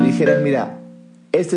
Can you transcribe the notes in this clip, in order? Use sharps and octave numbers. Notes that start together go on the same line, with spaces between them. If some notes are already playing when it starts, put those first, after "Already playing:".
Already playing: F3 A#3 D4
C5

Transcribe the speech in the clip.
dijeran, mira, este